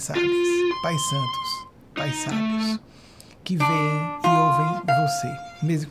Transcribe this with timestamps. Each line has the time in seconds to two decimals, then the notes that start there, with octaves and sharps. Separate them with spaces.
0.15 F4
0.71 C6
1.97 D#4
2.31 A3
3.60 D4
4.24 F4
4.88 F5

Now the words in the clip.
sábias, pais santos, pais sábios, que veem e ouvem você, mesmo